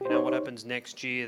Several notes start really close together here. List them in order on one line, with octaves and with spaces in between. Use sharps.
G4 C5 D#4 C#5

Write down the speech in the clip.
You know, what happens next year?